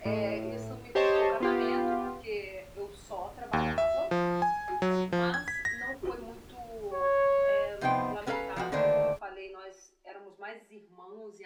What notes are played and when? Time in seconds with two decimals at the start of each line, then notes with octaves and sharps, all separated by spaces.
0.05 A2
0.95 G4 C5 C#5 D#5 A5
1.40 B3 F4 G4
3.53 D#2
3.78 E5
4.11 F3
4.42 G#5
4.82 F#3
5.12 F3
5.34 G#6
5.48 B6
5.65 A#6
6.92 C#5
7.81 C3 F3 B3 D#4 C5 G5
8.27 B3 C#4 A4 B4 F5 A#5
8.56 F3 F4 F#4
8.72 D3 D#3 A3 A#3 D4 C5